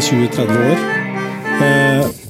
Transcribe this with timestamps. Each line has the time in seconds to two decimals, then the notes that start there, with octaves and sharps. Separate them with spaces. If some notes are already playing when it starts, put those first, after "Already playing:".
Already playing: C3 D#3 A#3 D4 A4
0.30 D3 A3 C4
0.48 D#4
0.61 F4
0.74 G4
0.87 C3 D#3 G3 A4
1.15 G4
1.44 A3 D4 F4 A4
1.52 G4
1.59 A4